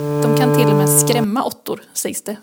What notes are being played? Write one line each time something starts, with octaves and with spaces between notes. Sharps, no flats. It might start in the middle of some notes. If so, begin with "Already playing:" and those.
Already playing: D3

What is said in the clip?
de kan till och med skrämma åttor, sägs det.